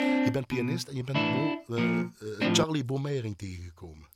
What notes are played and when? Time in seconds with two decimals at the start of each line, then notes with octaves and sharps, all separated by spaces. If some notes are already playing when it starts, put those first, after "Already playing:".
Already playing: C4 D4
0.51 B2
1.15 A2 E3 D4 E4
1.78 A#2 F3
2.41 A2 C4 D4
2.45 F3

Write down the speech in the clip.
Je bent pianist en je bent Bo, eh, Charlie Bomering tegengekomen.